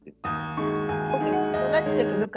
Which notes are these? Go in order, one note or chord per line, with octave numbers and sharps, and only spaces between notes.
D#2 D#6
D#3 G#3 C#6
D#2 G#5
G#5
D#3 G#3
F#5
D#2 D#5
D#3 G#3 C#5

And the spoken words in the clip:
things. Okay, so let's take a look